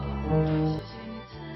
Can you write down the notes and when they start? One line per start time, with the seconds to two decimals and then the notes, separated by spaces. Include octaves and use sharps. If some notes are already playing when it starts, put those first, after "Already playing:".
Already playing: C#2
0.24 D#3